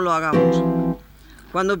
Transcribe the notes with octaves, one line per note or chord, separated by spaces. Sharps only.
E3 F3 C4 E4 F#4 G4